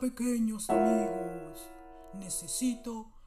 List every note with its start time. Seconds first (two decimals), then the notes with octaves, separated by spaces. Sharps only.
0.69 E4 F4 A#4 C#5 E5 F#5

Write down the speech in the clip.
pequeños amigos, necesito